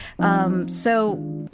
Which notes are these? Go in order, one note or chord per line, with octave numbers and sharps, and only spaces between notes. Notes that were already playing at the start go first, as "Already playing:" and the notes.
F3 C4 D#4
D#3 G#3 D4 F4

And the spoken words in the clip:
Um, so,